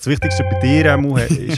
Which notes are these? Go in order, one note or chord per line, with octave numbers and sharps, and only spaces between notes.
F#2 C5 G5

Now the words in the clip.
das Wichtigste bei dir Emu, ist